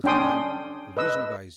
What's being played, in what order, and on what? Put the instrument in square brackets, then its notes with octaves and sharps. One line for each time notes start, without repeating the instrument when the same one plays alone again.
[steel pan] C#4 D4 G5 C6 D#6
B4 D#5 E6